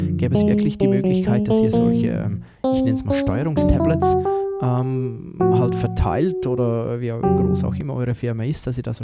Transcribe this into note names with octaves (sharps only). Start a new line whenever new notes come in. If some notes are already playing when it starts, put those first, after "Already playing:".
Already playing: F#2 D3 F3
G#3
G3
F#3
G#3
A3
A#2 F3 A#3
C4
C#4
F2 C#3 F#3 D4
E4
F#4
G4
A2 F3 F#4
F2 C#3 F#3 G4